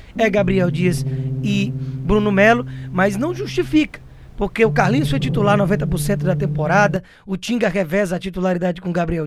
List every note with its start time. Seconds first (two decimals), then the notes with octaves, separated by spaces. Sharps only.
0.16 G3 B3
0.38 C3
0.61 D3
0.84 C3
1.06 C3
4.65 D3
4.84 C3
4.94 D3
5.20 F3
5.24 C3 E3
5.44 E3
5.54 D3
5.76 D3
5.99 D3
6.21 D3 F3
6.44 E3 G3
6.66 D3 F3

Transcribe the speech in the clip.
é Gabriel Dias e Bruno Melo, mas não justifica porque o Carlinhos foi titular 90% da temporada, o Tinga reveza a titularidade com Gabriel